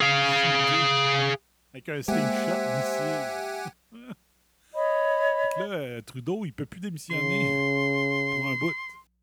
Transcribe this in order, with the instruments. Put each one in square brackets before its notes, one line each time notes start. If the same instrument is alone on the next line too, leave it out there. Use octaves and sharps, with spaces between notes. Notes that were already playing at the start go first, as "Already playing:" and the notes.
[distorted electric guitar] G#4 F5
[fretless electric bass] G#3 A#3 [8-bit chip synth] G4 F#5 G#5 [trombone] C5 [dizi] E5
[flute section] C#5 D#5 B5
[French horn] C#3 [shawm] C6